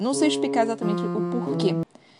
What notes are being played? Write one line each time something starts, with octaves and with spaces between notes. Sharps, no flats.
C#3
F3
F3
C#3
E3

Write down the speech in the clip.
Não sei explicar exatamente o porquê.